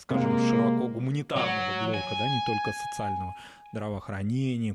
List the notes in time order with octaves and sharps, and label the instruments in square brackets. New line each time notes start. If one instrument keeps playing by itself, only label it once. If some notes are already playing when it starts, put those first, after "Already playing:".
[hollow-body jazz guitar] C3 G#3 [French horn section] A#3
[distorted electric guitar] F#3
G#5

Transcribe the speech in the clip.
скажем, широко гуманитарного блока, да, не только социального, здравоохранение,